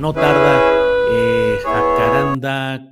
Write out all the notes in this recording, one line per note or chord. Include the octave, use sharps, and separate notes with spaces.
C#4 E4 G#4 B4
B3 E4 G#4 C#5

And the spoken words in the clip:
no tarda eh, Jacaranda